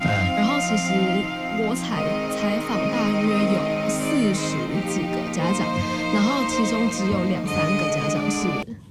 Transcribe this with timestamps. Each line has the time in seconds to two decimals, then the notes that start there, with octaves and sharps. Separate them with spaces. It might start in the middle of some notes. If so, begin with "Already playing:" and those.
Already playing: F3 C4 D#4 F5
1.93 D#3 G#3 C4 D#4 D#5
2.63 D#5
4.01 D5
4.36 C5
4.70 F3 A#3 D#4 G4
5.39 C5
7.47 D3 G#3 D4 D#5
8.17 D5